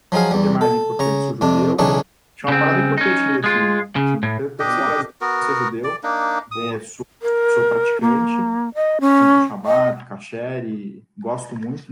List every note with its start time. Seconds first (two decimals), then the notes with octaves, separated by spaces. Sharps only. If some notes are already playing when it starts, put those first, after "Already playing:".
0.12 F3 F#3 D#4 G#4 F5
0.31 E2 G3
0.61 A4
0.99 C#3 A#5 C#6
1.41 F2 C3 D4
1.79 B1 C#3 E3 D4 D#4 C#6
2.48 C#3 C4
2.98 C#4 D#4
3.44 G#3 F4
3.96 C#3
4.23 A2
4.59 D4 G4 D#5
5.21 B3 F#4 A#4
5.84 D5
6.03 A#3 D4 D#4
6.51 D#6
7.22 A#4
8.01 A#3
8.75 D#5
9.01 C#4
9.66 D#5